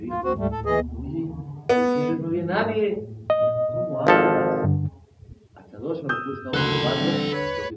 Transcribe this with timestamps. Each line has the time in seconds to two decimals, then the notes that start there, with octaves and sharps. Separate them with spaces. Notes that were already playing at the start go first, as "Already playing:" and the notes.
0.10 F4
0.24 C4 F#4
0.38 G3 A3
0.52 A4
0.65 E3 G#4 D#5
1.69 B3
3.30 D#5
4.07 G#1 F3 A4
4.64 G2 D3
6.09 D#6 E6 G6
6.54 F#1 D2 A4 C6 F#6
6.97 D3 G3 C4
7.30 B4 C#5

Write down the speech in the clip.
dijo, oye, volteé a ver, no había nadie. Dijo, ¿cómo aguas? Hasta dos Baruj está observando lo que